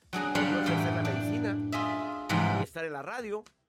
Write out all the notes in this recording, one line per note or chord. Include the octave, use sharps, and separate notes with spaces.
F#3 D4 G#4 A#5
G3 D4 C#5 F5 F#5 C6
F#2 A2 E3 G5
D4
F4 G#4 D#5 E5
G#2 C3 E3 F3 G3